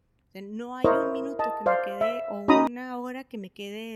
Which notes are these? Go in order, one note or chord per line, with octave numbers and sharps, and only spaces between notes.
E4 A#4 C5 C#5 D#5
D#5 A5
C5 D5 F5
E5
C#4 D#4 F#4 A#5 B5 D#6